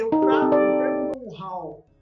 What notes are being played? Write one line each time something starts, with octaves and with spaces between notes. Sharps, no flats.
D#4
G4
A4
C4
D5